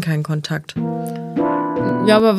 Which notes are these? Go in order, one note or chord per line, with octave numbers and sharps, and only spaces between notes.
E3 A#3 A#4
C4 D4 E4 F4 B4
B2 B3 E4 B4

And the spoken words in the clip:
keinen Kontakt. Ja, aber